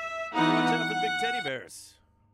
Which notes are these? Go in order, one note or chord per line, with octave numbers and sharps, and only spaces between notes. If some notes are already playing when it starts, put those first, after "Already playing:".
Already playing: E5
E3 B3 D#4 F#5